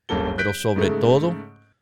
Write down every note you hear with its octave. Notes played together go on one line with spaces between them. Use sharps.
D1 G1 F#2 A#3 A4 G7
F#6 G6 B6 D7
G#2 C#3 A3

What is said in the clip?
pero sobre todo